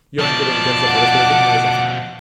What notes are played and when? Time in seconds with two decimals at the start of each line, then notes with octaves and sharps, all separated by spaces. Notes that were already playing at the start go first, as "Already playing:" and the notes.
0.18 B2 F3 D5 A5
0.85 F#5 D6